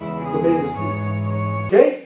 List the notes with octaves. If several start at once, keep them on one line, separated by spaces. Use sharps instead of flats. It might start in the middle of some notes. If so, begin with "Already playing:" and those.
Already playing: E2 C#3 G#3 E4
G#4
G#2 E3 G#3 C#5
C#5